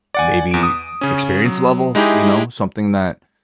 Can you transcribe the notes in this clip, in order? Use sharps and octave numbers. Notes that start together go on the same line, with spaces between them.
D5 F#5 G#5
E2 D7
D#6
C#3 C#4
F#3
G#3 D#4 E4 G4 G#4